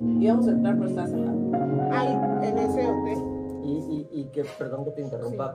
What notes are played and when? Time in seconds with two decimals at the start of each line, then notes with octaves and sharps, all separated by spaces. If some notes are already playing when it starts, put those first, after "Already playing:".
Already playing: D#2 A#2
0.13 D#2
0.34 C4
0.54 C#3
0.73 F#3
0.93 G#2
1.13 A#3
1.33 F#3
1.53 C#3 F5
1.72 C#3
1.79 F#5
1.92 C4 G#5
2.06 F#5
2.12 G#3
2.22 F5
2.31 G#3 F#5
2.51 F2
2.57 G#5
2.71 D#3
2.84 A#5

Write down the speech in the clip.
íbamos a entrar, pero está cerrado. Hay en ese hotel. Y, y, y que, perdón que te interrumpa, Sí.